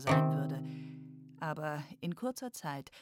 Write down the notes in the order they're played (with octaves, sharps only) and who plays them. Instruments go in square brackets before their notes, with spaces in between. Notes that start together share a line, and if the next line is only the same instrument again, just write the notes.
[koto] C3 D#3 C4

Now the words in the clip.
sein würde. Aber in kurzer Zeit